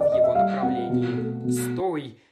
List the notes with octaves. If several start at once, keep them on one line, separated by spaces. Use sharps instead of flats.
D5
D#5
E5
G3 F5
C4 F#5
B2
A3
B2